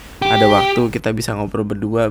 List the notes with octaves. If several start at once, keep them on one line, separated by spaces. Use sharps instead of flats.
G4